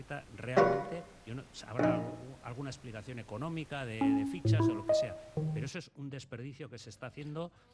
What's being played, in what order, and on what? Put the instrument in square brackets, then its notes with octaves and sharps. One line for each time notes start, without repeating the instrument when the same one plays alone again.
[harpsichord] F#3 G3 F4 A#4 B4 C#6
A#1 D#4
[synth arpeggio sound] C#4
A2
E4
D#5
D#3